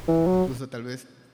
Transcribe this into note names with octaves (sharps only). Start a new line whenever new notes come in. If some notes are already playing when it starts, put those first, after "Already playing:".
E3
F#3